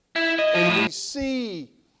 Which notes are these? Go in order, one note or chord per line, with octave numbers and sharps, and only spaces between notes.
E4
D#5
F3
A2